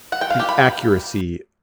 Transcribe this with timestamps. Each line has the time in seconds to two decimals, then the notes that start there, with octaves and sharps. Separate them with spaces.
0.12 F#5
0.21 G5
0.30 F5
0.40 G4
0.49 B5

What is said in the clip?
the accuracy